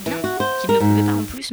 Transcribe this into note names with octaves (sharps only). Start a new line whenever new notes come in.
E3
F#4
C5
A#4
G#2